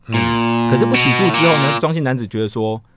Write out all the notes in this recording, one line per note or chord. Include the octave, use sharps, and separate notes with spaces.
A#2
B2
A2
A#2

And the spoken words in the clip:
嗯可是不起诉之后呢，庄姓男子觉得说